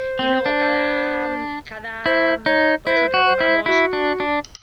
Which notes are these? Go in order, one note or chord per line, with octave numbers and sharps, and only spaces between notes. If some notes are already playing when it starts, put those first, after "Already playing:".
Already playing: C5
C4
D4
E4 C5
D#4 C#5
E4 C5
B4
C5
F#4
C5
E4
E4 F#4
D4
D4